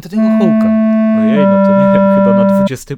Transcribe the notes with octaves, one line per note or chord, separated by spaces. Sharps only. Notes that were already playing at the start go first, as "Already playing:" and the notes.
A3
G3